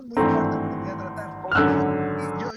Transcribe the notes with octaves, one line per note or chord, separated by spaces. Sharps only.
G#1 G2 E3 A3 C4 A#5 C6
F6
G#1 F#2 D3 E6 F#6